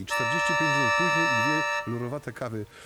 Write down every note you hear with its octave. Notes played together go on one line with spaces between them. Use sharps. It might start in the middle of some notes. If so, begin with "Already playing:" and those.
D5 A#5 E6